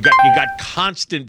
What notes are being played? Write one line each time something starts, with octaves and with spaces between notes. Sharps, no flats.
G6
C6
G5